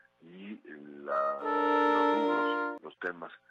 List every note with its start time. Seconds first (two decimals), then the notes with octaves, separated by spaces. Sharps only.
1.11 D#5
1.45 D4 A4 A#4
2.27 F4